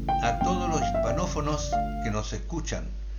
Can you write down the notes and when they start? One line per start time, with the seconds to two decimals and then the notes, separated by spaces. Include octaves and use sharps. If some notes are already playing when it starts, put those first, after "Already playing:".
Already playing: C#2 C#3 E3 A3
0.09 G5
0.24 F5
0.41 G2 F3 A#3 C#4 G5
0.81 F5
0.94 E5
1.07 F1 E2 C#3 D5
1.72 D2 D3 A3 F5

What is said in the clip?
a todos los hispanófonos que nos escuchan,